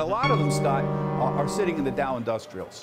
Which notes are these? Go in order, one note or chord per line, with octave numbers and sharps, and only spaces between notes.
D3 D#3 F#3 G3 C#6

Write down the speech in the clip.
a lot of them, Scott, are sitting in the Dow Industrials.